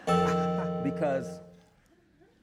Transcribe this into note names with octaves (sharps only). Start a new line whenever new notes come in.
F2 D#3 D#5 G5 A5 E6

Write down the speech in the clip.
because